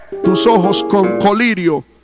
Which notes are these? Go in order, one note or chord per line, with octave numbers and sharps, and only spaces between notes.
G4
C#4 E4 G#4
A#3 E4 G#4
A#2 G#3 B3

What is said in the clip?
tus ojos con colirio